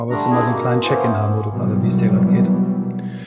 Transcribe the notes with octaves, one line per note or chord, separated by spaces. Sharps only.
D3 G3 A3 D4 A#5
C4 D4 E4 G#4
B2 A#3
A#3 B3 C#4 E4 C5
B2 D#3 E3 F#3 G3